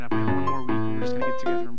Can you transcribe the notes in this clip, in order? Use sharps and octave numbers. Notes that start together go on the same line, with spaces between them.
A2
F#2
C6
A2
B3
C5
F4